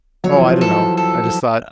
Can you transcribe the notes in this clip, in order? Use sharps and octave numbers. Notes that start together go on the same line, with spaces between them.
F#3 C#5
F3
E3
F3
A4
A4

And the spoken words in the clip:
Oh, I don't know. I just thought